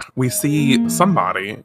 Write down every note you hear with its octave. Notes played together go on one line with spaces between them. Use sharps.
D#5
G#4
A#3
E3
A3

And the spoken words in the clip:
we see somebody.